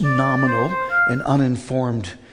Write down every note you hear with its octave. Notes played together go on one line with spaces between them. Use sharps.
D5
D5
C5
C5
F5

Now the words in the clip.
nominal and uninformed